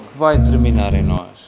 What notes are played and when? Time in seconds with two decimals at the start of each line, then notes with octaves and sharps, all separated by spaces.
0.34 C#2 B2 A#3
0.89 F1 D#2 D#3 G#3